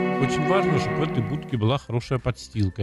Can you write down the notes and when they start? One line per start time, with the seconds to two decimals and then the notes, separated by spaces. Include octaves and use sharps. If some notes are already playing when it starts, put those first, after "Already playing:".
Already playing: D3 F#3 B3 F#4
0.55 D#3 F#3 A#3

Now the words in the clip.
Очень важно, чтобы в этой будке была хорошая подстилка.